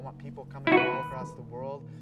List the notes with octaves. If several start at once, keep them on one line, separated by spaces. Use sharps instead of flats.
E4
F#4
B4